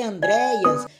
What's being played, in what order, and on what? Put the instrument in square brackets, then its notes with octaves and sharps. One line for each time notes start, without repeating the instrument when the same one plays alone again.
[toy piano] D5 [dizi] G#5
[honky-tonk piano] B3 [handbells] D#6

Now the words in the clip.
Andréias,